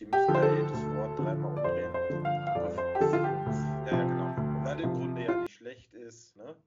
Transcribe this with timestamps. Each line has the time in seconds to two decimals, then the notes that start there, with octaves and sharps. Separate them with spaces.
0.13 G4
0.28 D3 F3
0.35 C5
0.42 A4
0.74 D2
1.19 D3 F3
1.57 D5
1.64 F2 C5
1.94 C5
2.10 D3 F3
2.25 F5
2.47 F5
2.55 F2 D5
2.78 C5
2.95 G4
3.00 D3 F3 A4
3.13 F4
3.24 G4
3.46 D2
3.92 C3 F3
4.37 D2
4.83 C3 F3
5.28 F4